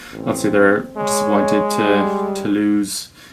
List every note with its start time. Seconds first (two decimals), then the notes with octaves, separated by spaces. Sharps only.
0.12 A1 C4
0.97 G#3 C#5
1.79 G3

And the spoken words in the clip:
obviously they're disappointed to to lose